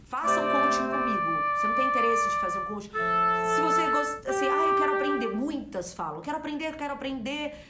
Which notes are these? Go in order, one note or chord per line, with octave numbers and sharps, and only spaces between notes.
C3 A3 C4 D5
D5
A2 F3 A3 A4
G4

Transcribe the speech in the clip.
Faça um coaching comigo. Você não tem interesse de fazer um coaching? Se você gosta, assim, ah, eu quero aprender, muitas falam, quero aprender, quero aprender,